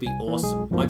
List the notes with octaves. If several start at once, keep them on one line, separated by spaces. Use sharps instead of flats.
C2 G#5
E3 A#3
B1 G#3 G#4
B1 F2 G#2 B2 F3 A#3